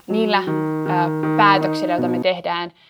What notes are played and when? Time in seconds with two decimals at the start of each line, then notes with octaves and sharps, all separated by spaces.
0.10 F#3
0.47 D#3
0.86 D#3
1.23 D#3
1.61 D#4
1.98 B2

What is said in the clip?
niillä ää, päätöksillä, joita me tehdään